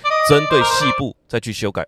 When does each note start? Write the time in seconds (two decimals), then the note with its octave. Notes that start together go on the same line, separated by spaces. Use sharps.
0.05 D5
0.10 D#5
0.30 D5
0.50 C5
0.61 A#4
0.70 C5
0.81 D5